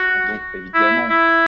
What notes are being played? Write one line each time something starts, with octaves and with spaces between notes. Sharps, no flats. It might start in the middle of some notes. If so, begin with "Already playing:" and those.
Already playing: F#4
E4
E4